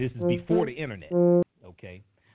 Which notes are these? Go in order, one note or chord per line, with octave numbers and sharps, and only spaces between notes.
F3
A3
F3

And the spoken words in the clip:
this is before the internet. Okay.